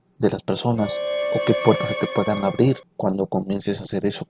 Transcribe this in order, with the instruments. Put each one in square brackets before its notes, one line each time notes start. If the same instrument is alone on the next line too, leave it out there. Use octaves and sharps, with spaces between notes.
[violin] C5 C#6 [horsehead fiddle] D5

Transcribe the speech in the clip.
de las personas o qué puertas se te puedan abrir cuando comiences a hacer eso